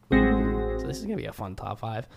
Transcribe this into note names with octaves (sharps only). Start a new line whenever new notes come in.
A1 G#3 C4 F#4 A#6